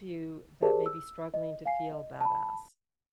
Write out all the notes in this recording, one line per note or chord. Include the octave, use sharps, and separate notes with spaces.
G4 G#4 A#4 C5 D5 A5
E6
D#5
F5 G#5 C7
D#5
A5 B5